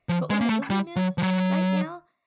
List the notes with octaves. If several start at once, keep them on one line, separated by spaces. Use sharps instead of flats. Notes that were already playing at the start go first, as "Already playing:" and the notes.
F3
G#3
A#3
A3
G3
F#3
F3
F#3